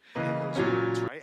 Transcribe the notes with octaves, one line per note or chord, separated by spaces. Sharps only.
C#3 E3 A#3 B4 D#5
A#2 F#3 C#4